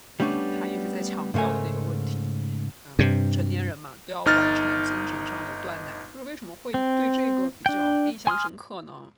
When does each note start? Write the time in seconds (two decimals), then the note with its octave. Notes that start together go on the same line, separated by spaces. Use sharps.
0.20 G3 A3 B3 C#4 D4
1.34 G#2 C#3 A3 A#4 G#5
2.99 G2 C3
4.26 G1 D#4 F6 A6
6.74 C4
7.66 D4 G5
8.27 G#5 C6 D#6 F6